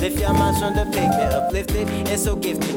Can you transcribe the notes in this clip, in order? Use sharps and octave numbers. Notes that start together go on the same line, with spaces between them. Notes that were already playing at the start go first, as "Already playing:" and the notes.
C#2 C3 E3 A3 C#4 A5
G#5
C#3 F#3 A3 G5
F5
E5
F5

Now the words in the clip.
Lift your minds from the pavement, uplifted and so gifted.